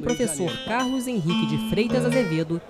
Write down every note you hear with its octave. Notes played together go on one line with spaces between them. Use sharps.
F#5
C4
B5
A3
D#2
A#4